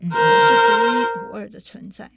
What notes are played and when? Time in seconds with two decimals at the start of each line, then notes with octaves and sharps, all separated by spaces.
0.13 A#4 C5